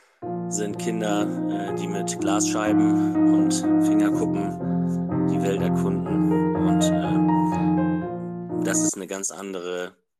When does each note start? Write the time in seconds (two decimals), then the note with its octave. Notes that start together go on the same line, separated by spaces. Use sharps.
0.22 A#2 F3 F4
0.70 A#2
0.75 F3
1.09 D#4
1.19 A#2 F3 C4
1.36 D#4
1.52 F4
1.68 A#2 F3 G#4
1.93 F4
2.16 G#2 F3
2.66 G#2 F3
3.14 G#2 F3 D#4
3.38 C4
3.63 G#2 F3 D#4
3.88 D#4
4.11 F2 C3 F3 D#4
4.35 F4
4.60 F2 C3 F3 C4
5.09 F2 C3 F3 D#4
5.34 F4
5.57 F2 C3 F3
6.06 F2 D#3 G#4
6.31 A#4
6.55 F2 D#3
6.68 F5
6.80 D#5
6.92 F5
7.04 F2 D#3 G#5
7.28 A#5
7.52 F2 D#3 G#5
7.77 C5
8.02 A#2 F3 F4
8.49 A#2 F3 D#4
8.74 D#4